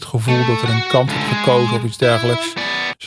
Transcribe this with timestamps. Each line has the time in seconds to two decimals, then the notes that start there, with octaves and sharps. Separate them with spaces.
0.28 A3
0.66 F#4 F#5
1.08 C#2 D3
1.27 G#3
2.02 E4
2.57 B3 D5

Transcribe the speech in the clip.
het gevoel dat er een kant werd gekozen of iets dergelijks. Dus